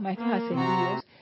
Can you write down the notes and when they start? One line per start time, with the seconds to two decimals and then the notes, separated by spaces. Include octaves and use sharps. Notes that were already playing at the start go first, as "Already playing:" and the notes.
0.17 A#3
0.55 C3 C4 F#4 A#5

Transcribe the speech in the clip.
maestros ascendidos